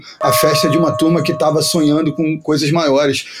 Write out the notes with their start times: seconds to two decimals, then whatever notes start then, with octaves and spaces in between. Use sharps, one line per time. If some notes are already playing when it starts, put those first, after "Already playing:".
0.21 D#5 C#6 D#6 G6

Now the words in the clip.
a festa de uma turma que estava sonhando com coisas maiores.